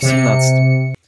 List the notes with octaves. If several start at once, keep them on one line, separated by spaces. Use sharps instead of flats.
C3 C#7